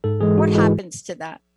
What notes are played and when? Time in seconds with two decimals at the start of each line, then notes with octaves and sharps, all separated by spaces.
0.04 G#2 A4
0.21 E3 G#3 G#4
0.38 G#2 F#4
0.55 E3 G#3 E4